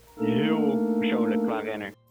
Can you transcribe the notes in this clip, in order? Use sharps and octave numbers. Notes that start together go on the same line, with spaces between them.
A3 A#3 D4 D#4 A4 A#4